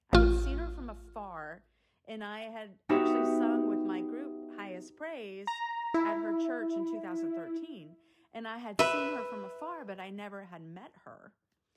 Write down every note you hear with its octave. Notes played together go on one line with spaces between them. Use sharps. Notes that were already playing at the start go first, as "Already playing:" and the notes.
A1 F4
B3 D#4 F#4 G4 E5
A#5
E4
B4 E5